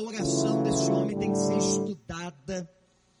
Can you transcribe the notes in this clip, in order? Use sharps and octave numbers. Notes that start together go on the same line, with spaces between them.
C#3 E3 F#3 A3 E4 F4
A2 D3 G3